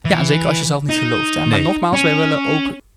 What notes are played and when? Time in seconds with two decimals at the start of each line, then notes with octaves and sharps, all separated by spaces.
0.05 E3
0.90 D#4
1.93 C#4